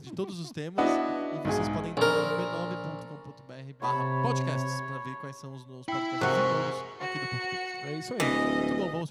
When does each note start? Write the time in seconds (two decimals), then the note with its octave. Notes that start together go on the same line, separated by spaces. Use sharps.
0.78 B3 D4 E4 F#4 D#5 E5
1.45 B1 G#2 G#4
1.97 A#1 A#4
3.82 C3 C#5 A5 B5 C#6
5.88 E4 G5 E6
6.21 C3 F#4 G#4 A#4 C5 C#6 F#6
7.00 F#4 C#7
8.20 D1 E3 D#5